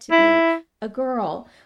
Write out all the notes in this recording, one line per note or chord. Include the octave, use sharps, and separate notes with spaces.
E4